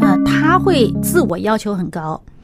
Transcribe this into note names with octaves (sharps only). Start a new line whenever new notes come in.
G#3 C#4
C#3
D#2
F3
G#3